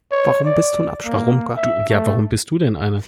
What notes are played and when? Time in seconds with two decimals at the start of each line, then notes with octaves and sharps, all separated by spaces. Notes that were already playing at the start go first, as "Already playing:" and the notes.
0.12 C#5
0.45 D5
1.05 A#3
1.57 E5
1.90 A3